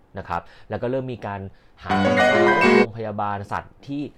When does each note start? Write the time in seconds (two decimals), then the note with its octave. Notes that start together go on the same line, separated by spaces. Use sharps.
1.90 G2 F#5
2.05 B3 C#5
2.17 D#5 F#5 D6 F#6 A#6 C7
2.33 G#3 F4
2.47 B5 G6
2.61 G#3 A#3 F#4 C#7 E7